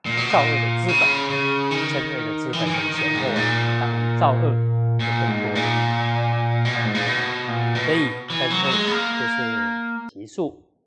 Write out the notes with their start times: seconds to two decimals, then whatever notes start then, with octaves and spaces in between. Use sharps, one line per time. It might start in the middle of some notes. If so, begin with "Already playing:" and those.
0.06 A#2
0.17 B2
0.30 A#2
0.88 C#3
1.30 C#3
1.71 D#3
2.53 E3
2.66 E3
2.73 D#3
2.94 D#3
3.14 G#2
3.36 A#2
5.00 A#2
5.27 G#2
5.55 A#2
6.65 B2
6.75 A#2
6.85 G#2
6.95 A#2
7.06 B2
7.48 A#2
7.75 B2
8.30 E3
8.50 F#3
8.64 F#3
8.71 G#3
8.87 B3
8.91 A#3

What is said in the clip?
造恶的资本。嗔恚的资本很雄厚啊，当然造恶就更多的了啊。所以嗔恚就是急速